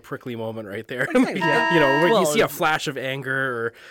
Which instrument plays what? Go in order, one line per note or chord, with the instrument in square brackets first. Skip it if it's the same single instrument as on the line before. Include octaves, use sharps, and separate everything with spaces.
[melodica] E4 A#5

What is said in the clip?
prickly moment right there. Like, Yeah. You know, where Well, you see a flash of anger or